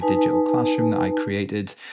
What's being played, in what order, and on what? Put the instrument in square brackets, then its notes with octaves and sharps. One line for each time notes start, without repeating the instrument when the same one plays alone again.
[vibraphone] D#4 B4 G#5 A5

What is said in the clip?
digital classroom that I created.